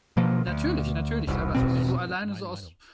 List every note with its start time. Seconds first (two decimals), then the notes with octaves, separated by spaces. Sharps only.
0.17 B2 F3 A#3
0.47 D2
1.27 E1 C2
1.55 E1 B2 C4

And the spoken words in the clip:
Natürlich, Also, natürlich, aber Recht, so alleine so aus